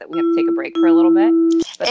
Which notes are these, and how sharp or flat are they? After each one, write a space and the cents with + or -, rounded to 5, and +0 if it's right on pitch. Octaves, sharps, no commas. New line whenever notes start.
E4 +30
E4 +5